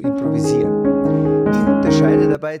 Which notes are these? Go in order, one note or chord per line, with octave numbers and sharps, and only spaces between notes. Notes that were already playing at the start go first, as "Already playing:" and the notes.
C#4
D#3
G#4
G#3
C#4
D#3
G#4
G#3
C#4
D#3
G#4